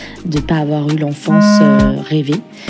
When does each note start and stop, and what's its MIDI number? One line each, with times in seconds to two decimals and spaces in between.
1.27 1.89 56